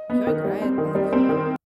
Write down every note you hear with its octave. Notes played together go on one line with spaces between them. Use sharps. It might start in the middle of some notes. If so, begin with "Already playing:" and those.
Already playing: D#5
B3
D#3
G3
C4
D#3
G3
C4
D#3